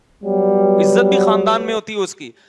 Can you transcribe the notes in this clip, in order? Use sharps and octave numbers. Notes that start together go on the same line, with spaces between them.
F#3 G3 B3